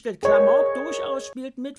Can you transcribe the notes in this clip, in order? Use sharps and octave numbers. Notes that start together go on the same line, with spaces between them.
G#4 A#4 C#5 D#5